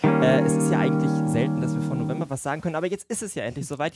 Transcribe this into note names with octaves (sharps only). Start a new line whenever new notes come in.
D#3 G3 A3 A#3 C#4